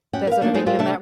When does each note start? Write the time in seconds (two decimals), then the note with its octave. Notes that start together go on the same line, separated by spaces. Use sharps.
0.13 F#2 C#4 F#5 G5
0.27 A#4 B4 F5
0.41 D#3 F3 A3 A#3 D4 D#4
0.54 G#3 A3 B3 C4 D#4 G#4
0.66 G#3 F4 G4 A#4 C5
0.79 C3 A3 D4 E5 A5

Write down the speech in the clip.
the sort of England that